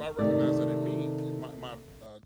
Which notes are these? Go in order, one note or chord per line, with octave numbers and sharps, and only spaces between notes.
C3 D#3 A3 D5